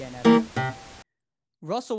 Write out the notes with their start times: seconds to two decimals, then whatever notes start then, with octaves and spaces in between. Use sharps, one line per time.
0.24 E3 G3 A#3
0.56 C3